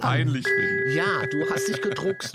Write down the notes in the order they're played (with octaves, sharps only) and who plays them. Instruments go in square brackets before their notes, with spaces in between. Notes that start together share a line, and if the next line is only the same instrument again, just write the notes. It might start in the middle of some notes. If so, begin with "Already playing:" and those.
[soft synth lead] B2
[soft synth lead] G4 [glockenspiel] G#6 B6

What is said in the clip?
peinlich finde. Ja, du hast dich gedruckst,